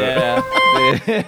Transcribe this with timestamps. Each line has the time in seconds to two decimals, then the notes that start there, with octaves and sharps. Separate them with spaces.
0.16 C5
0.51 C6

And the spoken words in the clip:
yeah, det,